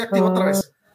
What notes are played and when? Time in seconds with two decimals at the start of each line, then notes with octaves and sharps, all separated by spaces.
0.12 G3
0.18 F#3
0.44 G3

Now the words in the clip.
activo otra vez.